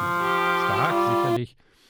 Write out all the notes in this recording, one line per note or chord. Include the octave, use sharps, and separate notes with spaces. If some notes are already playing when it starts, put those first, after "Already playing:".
Already playing: F3
G4
G3 F4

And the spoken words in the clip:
mehr so stark. Sicherlich